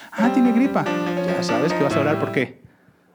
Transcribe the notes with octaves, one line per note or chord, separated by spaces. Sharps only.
C#4
G3 C4
G3
G3
F3 D4
F3
C#4
F3
F3 D4
F3 D#4
A2 E4
G3